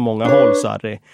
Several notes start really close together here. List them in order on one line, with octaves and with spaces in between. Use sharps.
D4 C#5 B4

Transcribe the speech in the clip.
många håll, Sarri.